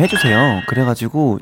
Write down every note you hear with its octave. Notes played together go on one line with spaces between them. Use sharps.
E7
G7
G#6
F7
A#6